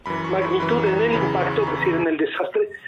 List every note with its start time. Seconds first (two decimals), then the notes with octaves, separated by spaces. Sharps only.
0.06 F#2 E3 B5
0.24 C#6
0.42 B5
0.60 F#2 E3 B5
0.86 A#5
1.13 E2 C#3 E3 B5
1.41 C#6
1.63 A#5
1.67 E2 C#3 E3 B5